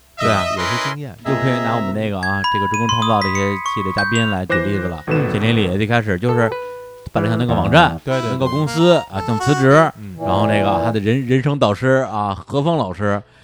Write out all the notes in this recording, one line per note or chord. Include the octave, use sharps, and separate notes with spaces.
D#5 E5
C#4 E4 A#4 B4 D#5 C6
C3 A#3 C4 F4 G#4 D#5 E5 A#5
G#6
B5
D#7
C6
D#6
B6
C#7
C#6
G6
F7
E3 C5 D6 F#6 A#6 E7
G#1 B2 A4 B4 E7
A4
B4
E3
E2
E4
C6
A#3
A#5
A4
F#4
F#3
A#2 E3